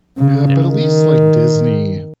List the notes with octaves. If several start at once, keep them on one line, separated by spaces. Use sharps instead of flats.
C#3
D#3